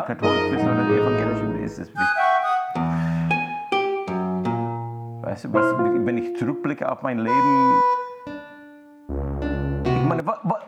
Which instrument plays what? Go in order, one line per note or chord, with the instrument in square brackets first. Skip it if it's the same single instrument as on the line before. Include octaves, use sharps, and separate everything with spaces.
[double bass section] F#2 [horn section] F3 A#4 D#5 [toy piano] D#4 G#4
[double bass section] A#2 F3 G#3 [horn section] D#4 [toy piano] F#5
[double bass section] A1 A2 [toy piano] F#4 G#4 C5
[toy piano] E4 B4
[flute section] G#5 D#6 F#6 G6
E5 F#5 G5 C#6
F#5 D#6
[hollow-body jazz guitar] E2
G#5
G4
F#2
A#2
[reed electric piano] B2 E4 C5 C6 F6
F4
[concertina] B4
[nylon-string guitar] D4
[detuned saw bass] C#2
[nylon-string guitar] D4
C3 B3 F#4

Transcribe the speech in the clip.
du katholisch bist oder evangelisch, ist es wichtig? Weißt du, was, wenn ich zurückblicke auf mein Leben, ich meine, was,